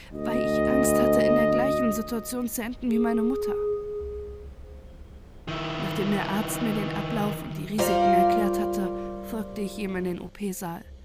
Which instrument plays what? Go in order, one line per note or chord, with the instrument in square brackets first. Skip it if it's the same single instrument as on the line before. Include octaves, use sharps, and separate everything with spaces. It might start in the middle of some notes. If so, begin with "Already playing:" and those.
[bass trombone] D2 [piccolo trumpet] D#5
[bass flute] G#4
[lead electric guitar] D#3 E4
[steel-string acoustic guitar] G3 F4 A#4 C5 D5 F5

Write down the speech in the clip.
weil ich Angst hatte, in der gleichen Situation zu enden wie meine Mutter. Nachdem der Arzt mir den Ablauf und die Risiken erklärt hatte, folgte ich ihm in den OP-Saal,